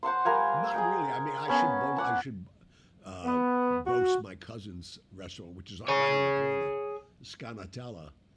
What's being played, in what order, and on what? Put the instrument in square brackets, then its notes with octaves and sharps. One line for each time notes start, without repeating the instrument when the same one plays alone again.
[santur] C5 F#5 A5 C6
G3 A#4 F5 G#5
G#4 D#5 G5
B3 C#4 A5
D5 F#5 A5
[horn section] B3
F#4
[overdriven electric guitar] G#4 C#5